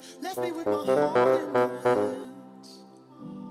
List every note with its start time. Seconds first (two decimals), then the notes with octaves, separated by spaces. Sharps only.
0.37 B2
0.66 G#2
0.88 C3
0.96 D3
1.15 B2
1.25 C3
1.55 B2
1.85 B2
1.95 G#2